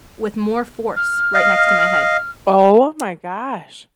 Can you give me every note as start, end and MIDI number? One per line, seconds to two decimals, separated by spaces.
0.96 2.30 89
1.34 2.17 75
1.34 2.17 77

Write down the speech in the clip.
with more force right next to my head. Oh my gosh.